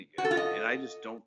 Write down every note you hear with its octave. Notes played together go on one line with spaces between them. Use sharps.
F#4
A4
F4
D#5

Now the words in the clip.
it yet. And, and I just don't